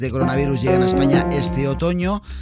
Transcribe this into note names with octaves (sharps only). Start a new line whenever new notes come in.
F3 F4
F#3 F#4
C#4
D#4
F3 F4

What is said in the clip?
de coronavirus lleguen a España este otoño.